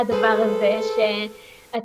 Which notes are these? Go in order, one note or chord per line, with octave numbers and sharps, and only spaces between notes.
G#4 A4 B4 C5